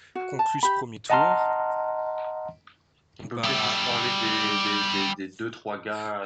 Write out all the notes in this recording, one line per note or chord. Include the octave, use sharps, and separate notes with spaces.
F#4
A5
G4 B5
D#5 F#5 A5 A#5 C6 F6
G3 A4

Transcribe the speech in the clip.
Conclut ce premier tour. On peut Bah- peut-être juste parler des, des, des, des deux, trois gars.